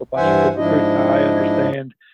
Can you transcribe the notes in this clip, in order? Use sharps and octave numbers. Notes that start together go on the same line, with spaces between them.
G2 E3 C5 E5 F#5 G#5
G#2 F3 D4 E4 D#5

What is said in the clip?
a bunch of good recruits. Now, I understand